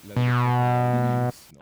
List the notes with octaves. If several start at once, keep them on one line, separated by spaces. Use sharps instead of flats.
B2